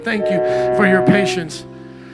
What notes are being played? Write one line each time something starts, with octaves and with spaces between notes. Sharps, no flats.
F#4 D#5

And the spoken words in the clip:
Thank you for your patience.